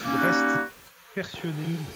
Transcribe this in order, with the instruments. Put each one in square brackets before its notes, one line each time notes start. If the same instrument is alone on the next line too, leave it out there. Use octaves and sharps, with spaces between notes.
[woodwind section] A#3
C#4
D#4
F#4
G3